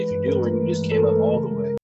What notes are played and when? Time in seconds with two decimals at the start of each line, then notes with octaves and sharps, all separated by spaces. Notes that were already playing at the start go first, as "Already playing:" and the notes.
Already playing: E3 G#3 B4
0.10 G2
0.28 G2 A#4
0.46 A3
0.63 E3
0.81 G2
0.91 A4
0.98 G2 A#4
1.16 A3
1.33 C#3 A#4
1.51 G#3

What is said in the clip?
If you do win, you just came up all the way.